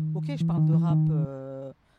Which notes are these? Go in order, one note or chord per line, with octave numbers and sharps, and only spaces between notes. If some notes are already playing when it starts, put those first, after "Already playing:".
Already playing: D#3
E3
D#3
E3
D#3